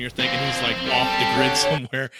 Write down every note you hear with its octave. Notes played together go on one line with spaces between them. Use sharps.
F2 A#3 C4
G3 G4 A4
D4 C#5 F#5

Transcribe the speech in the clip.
you're thinking he's like Yeah. off the grid somewhere.